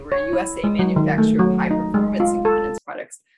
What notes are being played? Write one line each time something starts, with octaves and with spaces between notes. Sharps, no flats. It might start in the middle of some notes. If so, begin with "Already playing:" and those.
C#5
E4
G#3
F#3
D#3
A3
F#3
D#4
G#3
F4
A4